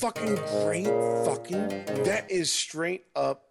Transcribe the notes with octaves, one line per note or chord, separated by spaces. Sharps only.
G#2 D#3
C#3
D#3
G#2
A#2 C#3
G2 D#3
F3
G#2 D#3
C#3
D#3
F3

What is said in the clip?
fucking great fucking. That is straight up.